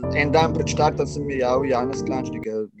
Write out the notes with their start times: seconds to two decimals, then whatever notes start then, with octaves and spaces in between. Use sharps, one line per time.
0.03 F1 D5
0.41 D#2 D#3 A#3
0.80 D2
1.18 D3 A3
1.47 A#4
1.56 A1 A4
1.77 A4
1.82 G4
1.94 G2 D3 G3 A#3
2.08 D#4